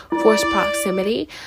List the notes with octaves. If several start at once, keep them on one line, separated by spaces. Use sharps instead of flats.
E4 D5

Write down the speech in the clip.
forced proximity.